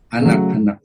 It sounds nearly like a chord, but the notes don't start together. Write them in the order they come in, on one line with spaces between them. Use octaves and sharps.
C#3 A3 F#3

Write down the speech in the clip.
anak-anak